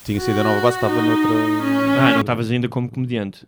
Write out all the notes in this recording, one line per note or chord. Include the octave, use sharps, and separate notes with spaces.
F#4
D#4
C#4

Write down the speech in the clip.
Tinha saído da nova base, estava noutra. Ah, não estavas ainda como comediante.